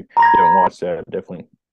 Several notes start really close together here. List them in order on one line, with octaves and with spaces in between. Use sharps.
A#5 B5 A#6 G#6